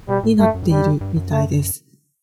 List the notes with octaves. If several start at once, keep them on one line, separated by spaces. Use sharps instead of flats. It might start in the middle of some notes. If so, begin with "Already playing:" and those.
B2 G3
A2
G2 A3
F#2
G2
F#2 G3
G2
F#2
A3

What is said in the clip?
になっているみたいです。